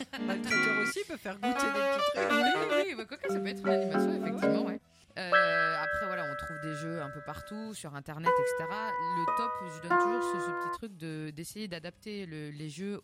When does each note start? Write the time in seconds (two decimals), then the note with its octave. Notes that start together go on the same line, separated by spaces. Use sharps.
0.16 G#3 A#3 D4
0.50 D#3 C4 F#4 F6 B6 D7
1.42 B3
1.56 C#4
1.74 C#4
1.99 D5
2.15 G2
2.30 D4
2.42 F#5
2.54 D#3
2.69 D4
3.25 G3 G4
3.65 G3 G4 C#5 E5 F#5
3.94 G3 A#3 C#4 F#4 G#4
4.23 G3
4.42 A3 C#4 G#4 A#4 D5 D#5
5.32 D5 E6 G6 G#6 B6
8.26 B4
9.28 D#5
9.90 F4